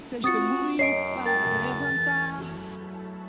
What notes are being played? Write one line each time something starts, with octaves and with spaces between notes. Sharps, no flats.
C4 F4 F#4 D#6 A6 C#7
F#2 C#5 D#5 C7 D7
A#4 G5 A6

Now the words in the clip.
testemunho para levantar